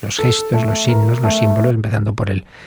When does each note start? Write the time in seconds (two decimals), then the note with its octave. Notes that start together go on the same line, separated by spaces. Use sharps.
0.19 A4
0.54 A3
0.89 A#4
1.24 A3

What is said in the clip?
Los gestos, los signos, los símbolos, empezando por el,